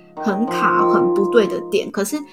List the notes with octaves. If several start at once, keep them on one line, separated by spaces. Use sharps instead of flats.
D#3
F3
D#3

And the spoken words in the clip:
很卡、很不对的点，可是